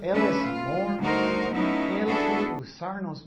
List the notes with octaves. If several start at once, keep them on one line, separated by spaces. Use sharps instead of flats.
A3 C#4 D4 B4 E5
F4
D2 G3 D#4 F#4 A#4 C5
F#3 A3 B3 C#4 D#4 E4
B3 D4 E4 F#4 G#4 A4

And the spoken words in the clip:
Él es amor, Él quiere usarnos